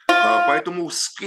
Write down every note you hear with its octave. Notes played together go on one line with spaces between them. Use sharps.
F4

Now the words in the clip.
Э, поэтому с,